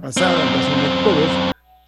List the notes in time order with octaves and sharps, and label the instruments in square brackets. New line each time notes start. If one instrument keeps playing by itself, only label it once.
[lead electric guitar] F#2 C4